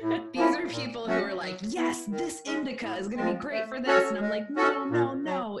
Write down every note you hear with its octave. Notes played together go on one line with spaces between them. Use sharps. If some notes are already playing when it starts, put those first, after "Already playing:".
A2
F3 A#3 C#4 E4
A#2
F#3 A3 C#4 F#4
F#3
B3 E4
D#3
G#3 C#4
A2
F3 G#3 C4
A3
C#4 F#4 A4 C#5
G#3
C#4 F#4 A4
A#2
F#3